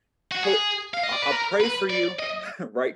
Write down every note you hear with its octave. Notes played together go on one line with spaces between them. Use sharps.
F#4
G#4
F5
D#5
D5
B4
A#4
B4
D5
D#5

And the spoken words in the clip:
Hope I'll pray for you, right?